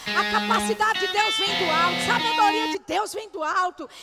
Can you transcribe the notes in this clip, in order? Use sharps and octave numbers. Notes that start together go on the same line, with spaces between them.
G#3
F#4
A4
F3 B3
D#4